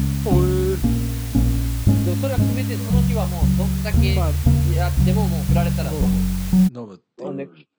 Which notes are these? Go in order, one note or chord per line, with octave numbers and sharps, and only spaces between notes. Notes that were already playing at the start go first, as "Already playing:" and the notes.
Already playing: C#2 C#3 G#3 C#4
C#2 C#3 G#3 C#4
A#1 A#2 A#3 C#4
A#1 A#2 A#3 C#4
G#2 G#3 C#4
G#2 G#3 C#4
C#2 C#3 F#3
C#2 C#3 F#3
D#2 C#3 A#3
D#2 C#3 A#3
C#2 C#3 F#3
C#2 C#3 F#3
F#1 F#2 F#3
F#3